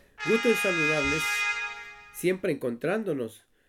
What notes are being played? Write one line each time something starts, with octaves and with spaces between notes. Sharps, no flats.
A#3 G#4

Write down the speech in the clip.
Gusto en saludarles, siempre encontrándonos